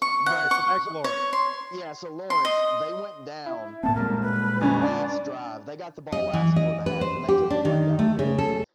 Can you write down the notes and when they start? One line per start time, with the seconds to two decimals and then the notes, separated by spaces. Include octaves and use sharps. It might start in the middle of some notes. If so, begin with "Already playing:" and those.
0.02 C#6
0.26 F#5
0.51 C#6
1.04 C#5
1.33 C6
2.30 C6
2.45 D#5
3.46 E4
3.83 A2 A#3 C4 A5
3.95 A#2 G3 G#3 A#4
4.22 B4
4.61 F2 D3 C#4 G#5
4.82 D4 D5
6.12 D#5
6.33 E3
6.56 D#5
6.86 B4
7.01 C5
7.29 G4
7.50 D4
7.65 D#3
7.99 A3
8.19 C#3
8.39 A4